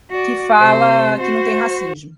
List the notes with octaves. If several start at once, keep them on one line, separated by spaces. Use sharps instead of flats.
F#4 D5
C3 C5
F#4 C5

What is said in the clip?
que fala que não tem racismo.